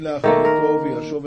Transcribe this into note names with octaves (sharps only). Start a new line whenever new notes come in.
D#3 A3 A#3
A#4